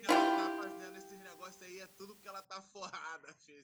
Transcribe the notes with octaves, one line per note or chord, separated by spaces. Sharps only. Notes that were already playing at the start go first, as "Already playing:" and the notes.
E4 F4 G4